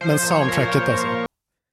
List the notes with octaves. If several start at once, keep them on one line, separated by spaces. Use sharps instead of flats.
F3 C5
A#2
C#5
A#2 A#4
C5
F3
F3 A#4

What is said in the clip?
men soundtracket alltså.